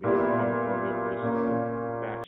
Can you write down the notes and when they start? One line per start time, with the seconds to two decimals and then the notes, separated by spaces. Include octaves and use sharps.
0.04 A#2 G3 B3 E4
1.23 A#2 A#3 C#4